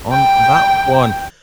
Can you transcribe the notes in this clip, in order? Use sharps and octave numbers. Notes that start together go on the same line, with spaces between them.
G5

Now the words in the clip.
on that one.